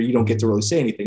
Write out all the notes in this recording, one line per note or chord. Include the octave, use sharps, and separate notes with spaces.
G#2